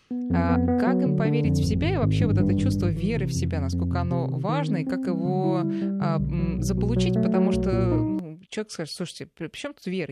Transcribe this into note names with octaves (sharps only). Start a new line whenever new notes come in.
B3
F2
B3
B3
F#3
D3
D3
F2
G#1
G#1
G#1
G2
G2
G#1
G#1
E3
C3
F2
F2
F2
C3
C3
D#3
D#3
C4
C4
G3
D3
E4
G3
G3
D3
B1
F#3
B1
B2
F#3
A3
F#3
B1
A#2
D#4